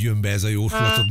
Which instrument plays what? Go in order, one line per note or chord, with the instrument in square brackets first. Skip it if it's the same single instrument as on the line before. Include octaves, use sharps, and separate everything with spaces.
[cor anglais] A3
[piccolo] F7